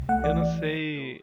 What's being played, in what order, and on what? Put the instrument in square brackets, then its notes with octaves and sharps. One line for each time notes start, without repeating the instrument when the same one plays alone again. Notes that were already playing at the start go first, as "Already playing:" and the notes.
Already playing: [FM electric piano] C2
A3 F#5
E3 D5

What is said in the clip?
Eu não sei.